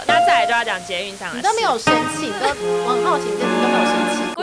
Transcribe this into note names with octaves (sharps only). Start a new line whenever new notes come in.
F5
D#4
F3 G#4
F#3 A#3 D4 D#4 F4 G#5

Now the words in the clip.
那再来就要讲捷运上的，你都没有生气，你都。我很好奇，你这你都没有生气过？